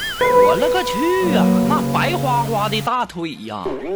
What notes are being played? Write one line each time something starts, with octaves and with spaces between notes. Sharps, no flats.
B4
F#3 A#3
C#3